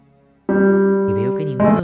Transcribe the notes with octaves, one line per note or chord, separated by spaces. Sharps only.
G3
G#3
A3